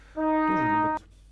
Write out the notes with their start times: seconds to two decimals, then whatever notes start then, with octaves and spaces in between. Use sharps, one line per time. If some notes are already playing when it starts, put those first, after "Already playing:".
0.17 D#4